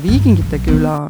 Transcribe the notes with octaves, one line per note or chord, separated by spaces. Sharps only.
G2
B1
B3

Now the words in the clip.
Viikingite küla,